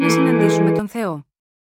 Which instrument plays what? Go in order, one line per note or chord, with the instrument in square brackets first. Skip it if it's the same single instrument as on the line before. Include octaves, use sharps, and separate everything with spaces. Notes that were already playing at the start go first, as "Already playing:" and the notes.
Already playing: [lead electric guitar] E3 [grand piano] A#3
[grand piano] A3
G#3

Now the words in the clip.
να συναντήσουμε τον Θεό.